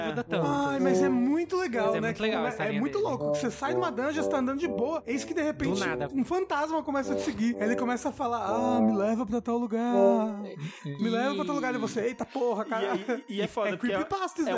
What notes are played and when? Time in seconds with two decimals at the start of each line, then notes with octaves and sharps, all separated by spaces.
0.29 E3
0.78 F#3
1.74 G3
2.22 A3
3.19 D3
3.67 B2
4.15 G2
4.63 G2
5.11 A2
5.59 B2
7.04 G2
7.52 G2
8.48 A2
9.92 G3